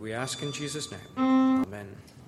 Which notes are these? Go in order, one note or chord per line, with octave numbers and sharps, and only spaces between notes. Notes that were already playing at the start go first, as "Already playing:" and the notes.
D6
C4